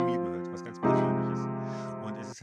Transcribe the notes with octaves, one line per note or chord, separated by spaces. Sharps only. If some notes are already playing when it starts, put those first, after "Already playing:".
Already playing: F3 C4 F4
C3 F3 G#3 D#4 G4